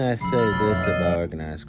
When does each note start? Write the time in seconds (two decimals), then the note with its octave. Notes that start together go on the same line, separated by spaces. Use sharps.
0.21 C#3 F3 B5 E6 C7
0.38 F6 A6
0.52 B1 C#4
0.69 F2 E5
0.82 D#5 F6 C7 D#7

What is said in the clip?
I say this about organized